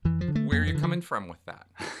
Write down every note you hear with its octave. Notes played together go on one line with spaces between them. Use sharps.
F2 E3
F3
D3
A3
F2 A#3
E3
D3
F3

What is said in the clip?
where you're coming from with that?